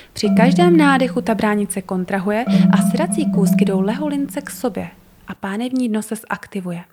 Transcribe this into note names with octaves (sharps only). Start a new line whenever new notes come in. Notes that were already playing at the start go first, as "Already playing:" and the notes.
G3
F3
F3
G3
F3
G3
G#3
G#3
G3
F3
G3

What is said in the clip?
Při každém nádechu ta bránice kontrahuje a srací kůzky jdou leholince k sobě a pánevní dno se zaktivuje.